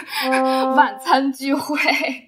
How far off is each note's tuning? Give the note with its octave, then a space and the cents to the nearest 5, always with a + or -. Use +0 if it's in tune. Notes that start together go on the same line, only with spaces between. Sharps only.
C4 +5